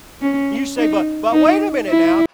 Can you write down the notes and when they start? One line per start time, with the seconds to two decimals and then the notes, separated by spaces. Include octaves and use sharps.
0.21 C#4
0.77 D#4
1.32 D#4
1.88 E4